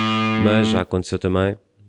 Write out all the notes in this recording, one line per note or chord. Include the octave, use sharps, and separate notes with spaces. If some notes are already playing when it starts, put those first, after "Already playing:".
Already playing: A2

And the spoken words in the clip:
Mas já aconteceu também.